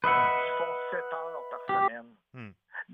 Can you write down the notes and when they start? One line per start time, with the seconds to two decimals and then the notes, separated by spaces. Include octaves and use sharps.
0.04 B4 D#5 E5 F#5
1.69 G4